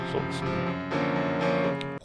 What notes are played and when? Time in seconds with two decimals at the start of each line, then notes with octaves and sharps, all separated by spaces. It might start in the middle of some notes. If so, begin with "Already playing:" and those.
Already playing: C#2 C3 F3
0.17 C#2
0.42 C3 F3
0.66 F#2
0.91 D3 F3 A#3 C#4
1.16 F#2
1.39 D3 F3 A#3 C#4
1.64 C#3